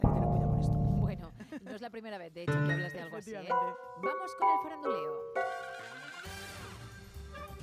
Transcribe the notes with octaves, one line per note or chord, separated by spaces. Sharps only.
D1 A#1 G2 G3
D3
A#6
B4 C5 F#5 B5 C6
G4 C5
F#4 G#4 G5 B5
G4 A#4 C#5
G4 C5 F5 F#5